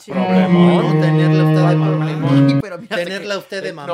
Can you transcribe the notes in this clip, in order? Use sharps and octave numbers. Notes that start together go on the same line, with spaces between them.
F#3
F3
D#3
C#3